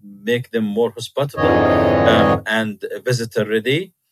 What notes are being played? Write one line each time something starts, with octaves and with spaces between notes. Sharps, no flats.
F2 G#2 D3 E3 C#5 D#5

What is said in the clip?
make them more hospitable um, and visitor ready